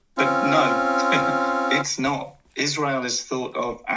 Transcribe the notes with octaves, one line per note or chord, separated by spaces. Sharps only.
C4 C#4 F4